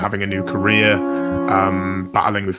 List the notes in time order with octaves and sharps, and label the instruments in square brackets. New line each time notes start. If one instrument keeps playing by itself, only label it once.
[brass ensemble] F3 C#4